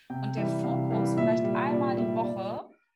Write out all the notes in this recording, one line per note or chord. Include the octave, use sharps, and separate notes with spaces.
C3 G5
E3 G3 E5
C3 F5
E3 G3 F5
A#2 E5
G3
A#2 D5
G3 E5
A#2 D5